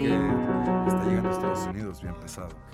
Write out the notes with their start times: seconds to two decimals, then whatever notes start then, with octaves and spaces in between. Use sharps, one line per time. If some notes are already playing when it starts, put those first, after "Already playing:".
Already playing: C#3
0.10 F#3
0.29 B2
0.48 F#3
0.67 F#3
0.86 F#3
1.05 F#3
1.24 F#3
1.43 F#3